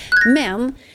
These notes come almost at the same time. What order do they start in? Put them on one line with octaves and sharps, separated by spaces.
F#6 G#6 A#6